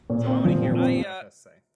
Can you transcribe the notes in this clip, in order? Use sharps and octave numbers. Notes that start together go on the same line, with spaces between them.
A#2
C4
F3
C4
C4